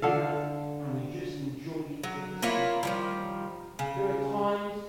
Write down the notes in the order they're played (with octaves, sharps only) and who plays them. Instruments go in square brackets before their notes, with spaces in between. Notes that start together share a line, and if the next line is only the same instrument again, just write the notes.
[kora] D3 A4 F5
[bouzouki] F#3
A#3 E4 F4 C#5
D#3 F3 G3
C#3